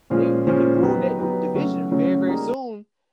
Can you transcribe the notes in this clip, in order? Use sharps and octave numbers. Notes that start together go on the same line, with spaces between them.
A#2 F3 G#3 C#4 F4
A#2 F3 G#3 C#4 F4
F#3 B3 D#4 G4 B4
F#3 B3 D#4 G4 B4
C#3 F#3 A3 C#4 F#4
C#3 F#3 A3 C#4 F#4
G3 A#3 D#4 G#4